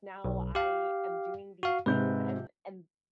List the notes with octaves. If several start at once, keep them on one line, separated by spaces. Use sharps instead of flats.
B1
G4 F5
F#4 F5
G#2 C3 B4 G6